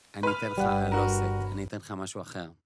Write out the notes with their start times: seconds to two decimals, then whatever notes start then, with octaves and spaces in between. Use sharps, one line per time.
0.23 B4 F6
0.58 G1 G3 F#5
0.92 F#4 A#4